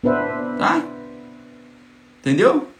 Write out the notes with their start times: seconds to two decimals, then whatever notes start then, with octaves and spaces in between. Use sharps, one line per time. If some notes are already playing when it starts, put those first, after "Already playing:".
0.04 B3 D4 B4 C5 E5